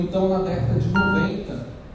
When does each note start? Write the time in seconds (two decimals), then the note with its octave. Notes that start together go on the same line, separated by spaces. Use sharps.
0.49 D2 A#2 C#3
0.95 A#1 F2 G3 A#5 F6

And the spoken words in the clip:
então na década de 90